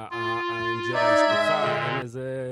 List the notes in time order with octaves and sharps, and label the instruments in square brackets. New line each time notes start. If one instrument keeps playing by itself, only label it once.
[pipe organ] F4
[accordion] D#4 D5 [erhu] E5 [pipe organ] G#6
[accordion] G#3
[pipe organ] A#2 D3